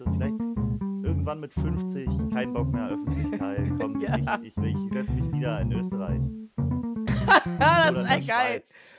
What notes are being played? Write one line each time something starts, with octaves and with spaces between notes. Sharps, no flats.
F2 C#3 G#3
A3
A#3
C2 A#2 G#3
G3
F2 C#3
D#2 C#3 F#3
F3
F#3
D#2 C#3 G3
A3
A3
B3
D#2 C#3 C4
B3
D4
D#2 D3 C#4
D4
C#4
F2 C3 D4
D4
C#4
C#4
D2 C#3 A#3
F#2 D3 G#3
G3
G#3
C#2 B2
E3
D3
D#3
C2 A#2
F#3
G3
C#2 C3 A3
F2 C#3 A#3
B3
A#3
A3
C2 A#2 G#3
G3
F3
F#2 D3 D#3
E3
F3
F#3
C#3 F#3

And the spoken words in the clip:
du? Vielleicht irgendwann mit 50, kein Bock mehr, Öffentlichkeit, komm, Ja. ich, ich, ich, ich setze mich nieder in Österreich. das wäre geil. Schweiz.